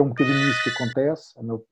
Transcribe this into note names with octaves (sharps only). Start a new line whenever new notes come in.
D#5 F#6 A6 B6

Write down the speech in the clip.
é um bocadinho isso que acontece.